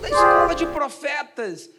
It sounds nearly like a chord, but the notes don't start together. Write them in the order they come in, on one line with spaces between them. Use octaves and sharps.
D5 C5 G#4 F4 G4